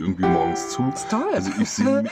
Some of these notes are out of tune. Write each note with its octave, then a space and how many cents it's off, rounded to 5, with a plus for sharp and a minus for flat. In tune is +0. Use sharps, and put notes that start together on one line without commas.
E4 +35 G4 +0 F#5 +0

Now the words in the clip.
irgendwie morgens zu. ist toll. Also ich sehe